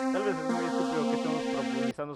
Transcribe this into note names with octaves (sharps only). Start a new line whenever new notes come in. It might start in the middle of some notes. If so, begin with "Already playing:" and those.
Already playing: C4
C4
A#3
A#3